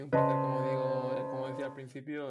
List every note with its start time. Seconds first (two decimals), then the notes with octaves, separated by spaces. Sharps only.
0.13 C#3 B4 C5 D5 D#5 A5 C6